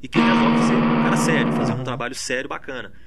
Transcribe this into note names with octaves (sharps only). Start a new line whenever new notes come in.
D2 A#3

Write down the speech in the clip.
e que resolve ser um cara sério, fazer uhum. um trabalho sério, bacana.